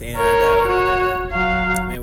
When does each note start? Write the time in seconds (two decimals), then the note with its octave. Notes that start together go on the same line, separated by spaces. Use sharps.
0.17 A#4 C#5
0.68 F#4 C#5
1.32 F#3 F5